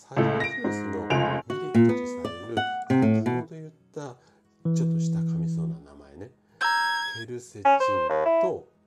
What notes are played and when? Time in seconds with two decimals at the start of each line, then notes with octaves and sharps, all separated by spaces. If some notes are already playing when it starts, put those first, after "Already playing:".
0.17 C#2 A2 A4
0.40 A#6 D7
0.64 G#2
1.10 F1 C#2 F4 D7 F7
1.50 F#4
1.74 A#2
1.89 B3
2.25 D5
2.57 F#5
2.90 C3
3.02 A2
3.26 B2
4.65 E3
6.61 A#5 E6 G6 G#6
7.65 C#4
7.80 C5
8.09 D#2
8.25 E4